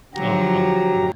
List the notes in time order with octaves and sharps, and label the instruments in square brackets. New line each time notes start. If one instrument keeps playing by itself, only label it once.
[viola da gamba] D3 F3 F#3 [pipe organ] F#4 G4 A#5